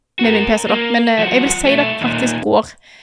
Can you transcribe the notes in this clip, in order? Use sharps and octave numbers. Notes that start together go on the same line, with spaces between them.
F#4 A#4
A#3
F3 F#4
B1 A3
D#2 A#2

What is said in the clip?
med min PC, da. Men eh, jeg vil si det faktisk går